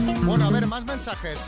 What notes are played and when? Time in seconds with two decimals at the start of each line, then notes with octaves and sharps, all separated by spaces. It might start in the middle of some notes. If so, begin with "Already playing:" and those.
Already playing: A#2 F3 A#3
0.08 F4
0.22 F3
0.36 D3
0.50 G#3